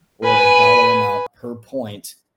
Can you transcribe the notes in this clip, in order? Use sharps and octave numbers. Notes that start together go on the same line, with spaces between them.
B4 G#5